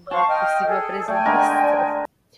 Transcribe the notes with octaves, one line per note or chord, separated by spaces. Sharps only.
C5 F5 A5 C#6
D#5 G5 F6
G#4 A4
A3 D5 G5 G#5
D3 G#3 A#4